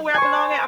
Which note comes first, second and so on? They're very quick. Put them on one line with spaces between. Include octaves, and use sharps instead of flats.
G#5 C#6 C5